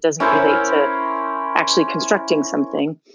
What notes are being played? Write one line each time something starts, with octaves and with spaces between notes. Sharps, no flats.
C#4 E4 A#4 C5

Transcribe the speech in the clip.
doesn't relate to actually constructing something